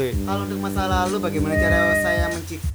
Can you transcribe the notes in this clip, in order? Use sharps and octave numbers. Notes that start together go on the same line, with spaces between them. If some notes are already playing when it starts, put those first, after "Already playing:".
G2
D#5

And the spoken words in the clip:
eh. kalau untuk masa lalu bagaimana cara saya menci-